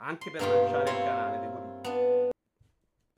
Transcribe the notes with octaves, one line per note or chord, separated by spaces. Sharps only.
C6
G2 B2 A#3 D#4 F4 G4
C4 E4 F4 C#5
B3 D4